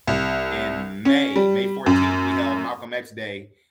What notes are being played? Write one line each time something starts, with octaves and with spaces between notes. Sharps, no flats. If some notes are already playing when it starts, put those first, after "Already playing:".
C2
C#4
G3
F#2